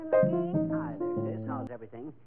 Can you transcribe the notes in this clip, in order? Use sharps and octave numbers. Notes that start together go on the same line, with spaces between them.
C5 D#5
F3
F4
A1 D#4
D#4
D4
F4
A2
C4